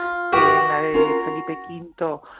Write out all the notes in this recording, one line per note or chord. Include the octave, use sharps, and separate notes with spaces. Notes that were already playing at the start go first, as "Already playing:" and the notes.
Already playing: F4
F#4 G4 B4 E5 G5
C#4 F4 A#4